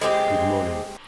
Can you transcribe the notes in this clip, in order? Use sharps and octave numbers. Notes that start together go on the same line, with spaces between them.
G#3 C4 G4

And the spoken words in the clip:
Good morning.